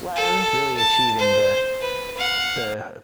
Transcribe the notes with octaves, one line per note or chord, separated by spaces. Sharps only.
A4
A5
C5
B4
F5 F#5